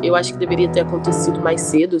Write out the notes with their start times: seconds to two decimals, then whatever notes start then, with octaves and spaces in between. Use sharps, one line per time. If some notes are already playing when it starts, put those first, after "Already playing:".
Already playing: C2 B2
0.45 E1 E2 B2
1.06 A1 G2 D3 F3 A4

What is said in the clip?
Eu acho que deveria ter acontecido mais cedo.